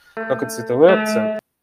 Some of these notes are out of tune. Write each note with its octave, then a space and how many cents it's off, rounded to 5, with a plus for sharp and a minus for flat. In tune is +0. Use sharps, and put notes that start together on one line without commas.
A3 +20
A3 -40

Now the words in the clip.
как и цветовые акценты.